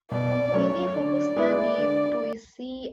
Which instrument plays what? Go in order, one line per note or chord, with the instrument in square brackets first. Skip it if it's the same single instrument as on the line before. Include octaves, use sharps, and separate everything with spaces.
[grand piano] B2 [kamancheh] D5
[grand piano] F#3 A3 C#4 [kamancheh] C#5
[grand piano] D3 [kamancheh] D5
[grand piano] G#3 B3 E4
D3